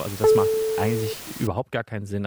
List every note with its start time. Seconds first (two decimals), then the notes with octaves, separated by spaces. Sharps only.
0.24 A4